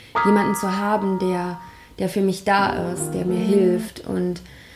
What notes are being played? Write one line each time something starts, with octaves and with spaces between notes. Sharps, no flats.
A#5 D6 D#6 F6 G#6 B6
G#1 E2 G3
D#3 F4
F#3 A3 A#4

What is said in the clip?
jemanden zu haben, der, der für mich da ist, der mir hilft und